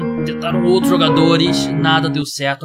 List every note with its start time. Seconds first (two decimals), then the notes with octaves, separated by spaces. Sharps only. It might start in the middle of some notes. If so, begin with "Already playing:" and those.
Already playing: D#2 A#4 C5
0.18 D#3
0.50 D#2
0.82 C#4
1.07 B4
1.14 C#3 A#4 C5
1.46 C#2
1.78 C#3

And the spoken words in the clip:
tentaram outros jogadores, nada deu certo.